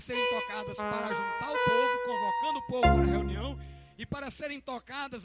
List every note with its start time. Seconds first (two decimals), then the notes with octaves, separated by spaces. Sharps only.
0.13 B4
0.78 G#3
1.10 A#4
1.54 B4
2.11 A#5
2.83 C#2 F4 F5